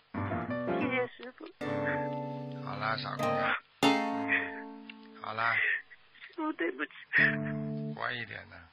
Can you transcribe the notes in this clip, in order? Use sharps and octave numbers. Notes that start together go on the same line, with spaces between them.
G2 B2 D4
E2 A#2 D4 E4 F4
B2 D5
F3 G3 A3 C4 C#4 F4
B2 B4 E7
C#3 B3 D4 A4
D3 A#3 C4 D#5
A3 C#4 G#4 A4 D#5 F5 A#5
D3 A3